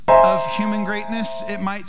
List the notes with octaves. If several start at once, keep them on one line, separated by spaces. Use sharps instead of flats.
C5 D#5 E5 G#5 A#5 C6